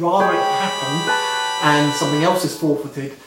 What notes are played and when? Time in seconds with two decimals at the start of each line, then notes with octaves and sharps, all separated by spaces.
0.19 G#3 F#4 G4 C#5 G5 B5
1.07 B4 A5